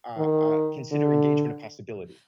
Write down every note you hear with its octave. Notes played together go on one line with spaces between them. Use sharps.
D#3
D3